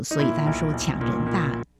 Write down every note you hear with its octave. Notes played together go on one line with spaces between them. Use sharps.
D#4
A#2 E4
B1
B1
A#2
A#2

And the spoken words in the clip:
所以大家说抢人大。”